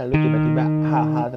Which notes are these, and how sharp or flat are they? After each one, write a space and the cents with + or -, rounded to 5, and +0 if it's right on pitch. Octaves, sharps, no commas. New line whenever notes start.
D#3 -15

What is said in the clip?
lalu tiba-tiba hal-hal